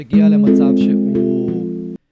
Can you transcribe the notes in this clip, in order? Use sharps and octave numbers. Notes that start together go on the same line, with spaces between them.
G#3
C4 F4 A4
G#3
C4 F4 A4
F3